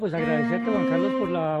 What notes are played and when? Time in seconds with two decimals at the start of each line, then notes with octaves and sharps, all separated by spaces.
0.16 A#3
0.63 C4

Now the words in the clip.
pues agradecerte, Juan Carlos, por la